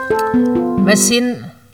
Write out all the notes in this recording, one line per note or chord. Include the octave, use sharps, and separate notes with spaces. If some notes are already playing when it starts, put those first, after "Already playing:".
Already playing: C5
A4
B3
F4
G3